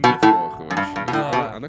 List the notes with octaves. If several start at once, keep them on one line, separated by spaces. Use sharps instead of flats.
B2
A2
F#2
G2
G2
B2
A2
B2